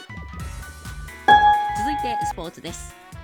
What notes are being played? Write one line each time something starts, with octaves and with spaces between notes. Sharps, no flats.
G#5